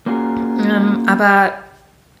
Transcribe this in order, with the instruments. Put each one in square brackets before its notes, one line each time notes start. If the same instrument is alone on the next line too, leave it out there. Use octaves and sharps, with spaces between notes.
[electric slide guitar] A#3 C#4 F4 F#4 G#4 A#4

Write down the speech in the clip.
Ähm, aber